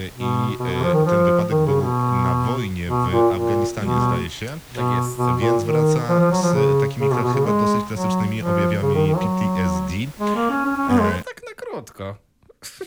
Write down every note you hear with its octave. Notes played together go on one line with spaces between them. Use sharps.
B2
B2
B2
F3
D#3
F3
D#3
C#3
B2
B2
A#2
A#2
B2
B2
B2
A#2
D#3
F3
F3
F#3
F3
C#3
C#3
B2
B2
C#3
G#3
F#3
F3
C#3
D#3
D#3
F#3
G#3
A#3
C#4
C#4
C#4
B3
G#3